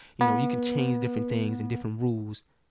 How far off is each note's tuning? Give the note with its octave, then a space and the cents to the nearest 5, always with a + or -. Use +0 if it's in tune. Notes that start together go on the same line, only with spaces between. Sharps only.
B3 -25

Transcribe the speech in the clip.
You know, you can change different things and different rules